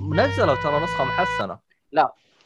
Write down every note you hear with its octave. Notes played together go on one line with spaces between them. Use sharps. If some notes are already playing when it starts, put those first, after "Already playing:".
Already playing: G2
A1 A#4
A1 B4
A1
A1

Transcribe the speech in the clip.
نزلوا ترى نسخة محسنة.